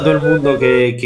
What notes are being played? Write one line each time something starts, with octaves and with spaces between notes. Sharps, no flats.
C#5
B4
C#5
A#4